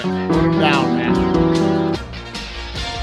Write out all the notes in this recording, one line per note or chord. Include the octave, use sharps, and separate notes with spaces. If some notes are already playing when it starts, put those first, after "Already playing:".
F#2
E3
G3
B3
F#2
E3
G3